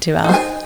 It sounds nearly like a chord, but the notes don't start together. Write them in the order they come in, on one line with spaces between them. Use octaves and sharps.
D#4 C5 G#5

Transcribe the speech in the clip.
to, Al?